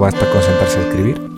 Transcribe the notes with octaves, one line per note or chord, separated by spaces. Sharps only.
D4 C5